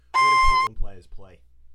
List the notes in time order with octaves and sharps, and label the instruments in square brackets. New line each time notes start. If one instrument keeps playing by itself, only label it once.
[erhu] C6